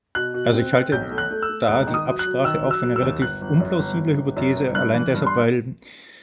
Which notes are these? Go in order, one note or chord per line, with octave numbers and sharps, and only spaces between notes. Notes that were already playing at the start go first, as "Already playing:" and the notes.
B2 F#6
B2
C4
C4
B1 G6
A3
F#6
A3
E6
A3
E1
D#3
D#6
F#3
F#6
F#3
D#3 E6
F#3
E6
F#3
E6
D#2
G1 F#6
G1
F#2
G1
G1
G1
F#2
G1
G2 F#6
E3
G2
C6